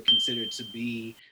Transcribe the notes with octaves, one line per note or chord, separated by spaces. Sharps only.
G7